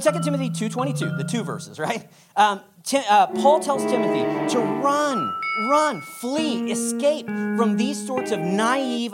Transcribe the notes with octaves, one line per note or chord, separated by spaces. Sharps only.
E3
D3
F3
F#3 A3 F4 F#4
D#2 D#3 G#3 E4 G#4
D3 G3
E6
C#7
A#3
G#3
D#4 G4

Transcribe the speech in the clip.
2 Timothy 2.22, the two verses, right? Um, uh, Paul tells Timothy to run, run, flee, escape from these sorts of naive